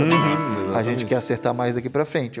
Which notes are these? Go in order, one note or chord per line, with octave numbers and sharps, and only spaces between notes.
D4 E4 C#6